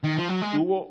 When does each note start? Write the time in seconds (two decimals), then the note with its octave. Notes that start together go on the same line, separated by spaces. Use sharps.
0.04 D#3
0.17 F3
0.29 F#3
0.42 G#3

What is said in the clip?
tuvo